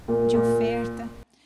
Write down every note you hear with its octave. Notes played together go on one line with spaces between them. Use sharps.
A#2
A#2